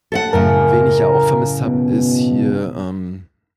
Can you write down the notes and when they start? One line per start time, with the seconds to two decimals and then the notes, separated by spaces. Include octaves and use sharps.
0.12 A4 F5 F#5 A5
0.33 F#2 A2 C#3 A#4
1.65 B2